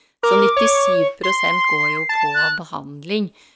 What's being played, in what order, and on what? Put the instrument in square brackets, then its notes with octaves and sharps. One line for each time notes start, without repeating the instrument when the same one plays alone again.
[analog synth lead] A#4 [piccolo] D6
[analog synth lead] C#5
[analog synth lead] C6 [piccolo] C7
[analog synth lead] A5
[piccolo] F#6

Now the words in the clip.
Så 97% går jo på behandling.